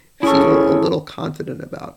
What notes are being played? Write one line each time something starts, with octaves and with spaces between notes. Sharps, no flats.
C#4 E4 G#4 A4 C#6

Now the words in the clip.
feel a little confident about.